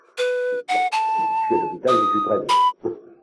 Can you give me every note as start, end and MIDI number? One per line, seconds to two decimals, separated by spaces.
0.18 0.59 71
0.68 0.87 78
0.92 1.70 81
1.88 2.37 87
2.49 2.69 83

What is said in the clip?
Je suis à l'hôpital, j'y suis très bien.